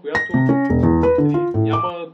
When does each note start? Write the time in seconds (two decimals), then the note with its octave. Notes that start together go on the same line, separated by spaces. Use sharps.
0.15 A#6
0.34 C3
0.49 C#4
0.69 E1
0.83 E2
1.03 B4
1.18 D3
1.34 F4
1.54 A2
1.73 D6